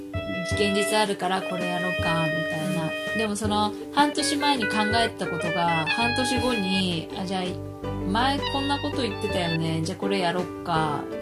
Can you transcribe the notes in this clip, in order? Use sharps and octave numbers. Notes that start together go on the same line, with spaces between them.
E5
D#5
E5
D#5
D5
C#5
C5
B4
A#4
D#5
D5
E5
A5
G#5
B5
A#5
A5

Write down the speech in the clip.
現実あるからこれやろうかみたいな、でもその半年前に考えてたことが半年後にあじゃあ前こんなこと言ってたよね。じゃあこれやろっか。